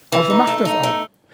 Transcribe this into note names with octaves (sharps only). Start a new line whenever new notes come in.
E3
D#4
A3
D#4
A3